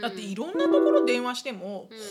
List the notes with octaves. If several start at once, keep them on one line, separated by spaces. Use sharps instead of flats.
E4
F#4
E4
G4
B4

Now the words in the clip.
だっていろんなところ電話しても、うん。